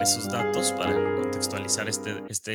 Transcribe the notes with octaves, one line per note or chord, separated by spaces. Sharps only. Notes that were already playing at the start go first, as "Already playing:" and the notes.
Already playing: G2 F5
G3
G#4
C4
G2 G#4
A#4
G#4
C4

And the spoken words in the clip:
esos datos para contextualizar este, este